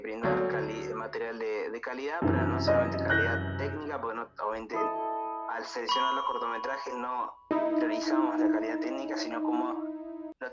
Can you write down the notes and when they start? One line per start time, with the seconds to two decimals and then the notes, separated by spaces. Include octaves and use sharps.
0.23 D2 F#3
2.22 F#2 C3 E3
2.67 D#5
3.10 F#6 G6 A#6
4.73 E4 A4 D#5
5.89 B5 C#6
7.51 D#4 E4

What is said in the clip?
brindar material de, calidad, pero no solamente calidad técnica, porque no, obviamente al seleccionar los cortometrajes no priorizamos la calidad técnica, sino como lo